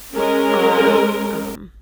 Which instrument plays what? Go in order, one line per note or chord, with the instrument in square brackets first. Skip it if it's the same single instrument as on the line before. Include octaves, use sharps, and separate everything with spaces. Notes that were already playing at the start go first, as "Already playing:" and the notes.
[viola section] G#3 C#4 A#4